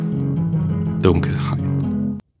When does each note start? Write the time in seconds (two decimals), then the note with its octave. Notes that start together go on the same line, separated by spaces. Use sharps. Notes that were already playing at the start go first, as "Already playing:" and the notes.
Already playing: E3 G#3
0.12 F#2 C#3
0.36 G#1 E3
0.52 D#3 F#3
0.60 F#2 C#3
0.69 E3 G#3
0.85 G#1 E3 G#3
1.10 F#2 C#3
1.34 F#1
1.59 F#2 C#3
1.83 F#1 G#3 B3